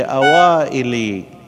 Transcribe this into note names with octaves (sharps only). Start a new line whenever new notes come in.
F#5